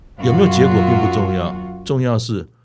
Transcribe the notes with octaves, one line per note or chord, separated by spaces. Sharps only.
F#2 F#3 F4 F#4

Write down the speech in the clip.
有没有结果并不重要，重要是